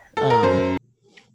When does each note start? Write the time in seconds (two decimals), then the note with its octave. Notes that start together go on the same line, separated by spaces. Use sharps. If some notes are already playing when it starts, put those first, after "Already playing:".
0.17 A4
0.30 A#4
0.43 F#2 C5